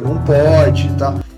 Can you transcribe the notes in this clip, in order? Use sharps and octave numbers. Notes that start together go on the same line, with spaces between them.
B2
E2
C#3
D3
F#2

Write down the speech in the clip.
Não pode, tá?